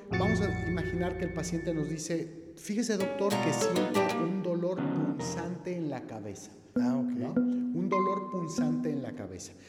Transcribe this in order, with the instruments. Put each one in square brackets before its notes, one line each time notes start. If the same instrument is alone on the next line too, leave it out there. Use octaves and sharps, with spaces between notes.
[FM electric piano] A1 F2 F3 F#4 A6 C#7
[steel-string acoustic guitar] C#4
G#2 B2 G3 F4 F#4 A#5
A4 C#5
A#3 B3 D#4 F4 B4
E2 C4 G4 A5
A#3
[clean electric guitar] D3 D#3 F#3 B3 C#4
C2 F2 A#4
[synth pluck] B3
B3
C6
B3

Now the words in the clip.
vamos a imaginar que el paciente nos dice, fíjese doctor que siento un dolor punzante en la cabeza. Ah, ok. Un dolor punzante en la cabeza.